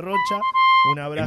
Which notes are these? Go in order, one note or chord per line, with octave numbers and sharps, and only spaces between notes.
B5
C6
C6
C6